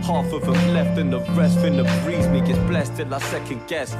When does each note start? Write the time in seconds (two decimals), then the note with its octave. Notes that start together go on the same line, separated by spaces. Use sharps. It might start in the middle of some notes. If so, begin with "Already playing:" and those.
Already playing: G#2 F3
0.14 B4
0.42 G#2 F3 C5
0.86 D5
1.28 G#2 F3
1.56 C5
1.84 D5
2.06 D5
2.13 G#2 F3 C5
2.41 B4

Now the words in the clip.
Half of them left and the rest finna breeze me. Gets blessed till I second guess.